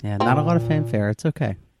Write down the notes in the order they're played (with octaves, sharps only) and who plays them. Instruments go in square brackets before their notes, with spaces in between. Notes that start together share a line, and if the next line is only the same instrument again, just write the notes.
[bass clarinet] A#2 [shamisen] A#3 C4